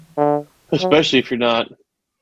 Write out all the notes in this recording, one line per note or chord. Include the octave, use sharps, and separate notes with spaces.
D3
F#3